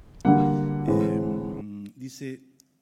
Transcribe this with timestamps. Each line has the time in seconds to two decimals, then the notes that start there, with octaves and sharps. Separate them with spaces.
0.25 D3 G3 A#3 F#5
0.87 A2 E3 G#3 C4